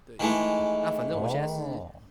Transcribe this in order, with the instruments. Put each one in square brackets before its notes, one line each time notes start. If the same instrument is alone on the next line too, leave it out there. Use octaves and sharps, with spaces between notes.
[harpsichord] D#3 E3 G#3 A3